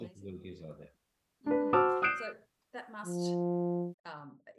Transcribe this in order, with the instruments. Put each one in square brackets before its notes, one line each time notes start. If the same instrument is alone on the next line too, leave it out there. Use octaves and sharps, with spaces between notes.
[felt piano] D4 B4
F#4 C5 A5 D6 E6 F6
D#6 F#6 G6 C7 D7 E7
[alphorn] F3